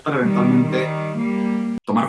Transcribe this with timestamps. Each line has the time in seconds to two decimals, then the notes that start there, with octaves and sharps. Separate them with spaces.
0.21 D#3 G3
0.69 D#3 G3
1.17 G3 A#3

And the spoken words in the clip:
para eventualmente tomar